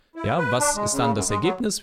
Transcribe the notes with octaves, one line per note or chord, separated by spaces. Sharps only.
E4
B4
D4
G#3
C#3
F#2
G#3
F#3